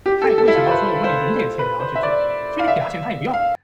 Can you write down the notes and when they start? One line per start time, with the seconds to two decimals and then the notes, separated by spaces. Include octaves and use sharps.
0.06 G4
0.22 A4
0.38 A4
0.48 E4
0.55 F4
0.66 C5
0.71 B4
1.04 C5
1.36 C5
1.59 B4
1.80 C5
1.95 E5
2.03 D5
2.59 F5
2.68 E5
3.34 F5